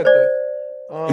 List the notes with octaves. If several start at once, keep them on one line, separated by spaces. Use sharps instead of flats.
C5 D5